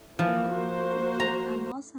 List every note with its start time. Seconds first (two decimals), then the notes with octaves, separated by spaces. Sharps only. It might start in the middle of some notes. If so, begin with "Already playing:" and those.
0.19 E3 F3 A#3
0.49 A#3 F#4 C5
1.20 A#5